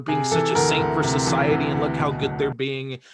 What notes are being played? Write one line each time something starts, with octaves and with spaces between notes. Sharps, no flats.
C3 G#4
E3 A4
D2 A#4
D2
C3
E3
D2
D2
B2
B1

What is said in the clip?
being such a saint for society and look how good they're being